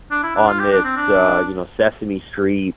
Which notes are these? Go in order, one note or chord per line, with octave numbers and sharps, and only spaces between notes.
D4
E4
D4
F4
G4
D4
C4
D4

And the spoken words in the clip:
on this uh, you know Sesame Street.